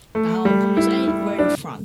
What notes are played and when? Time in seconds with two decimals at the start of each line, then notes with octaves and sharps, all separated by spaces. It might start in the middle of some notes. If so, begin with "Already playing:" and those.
0.15 A3
0.45 G3
0.77 E4
1.08 E4
1.38 D4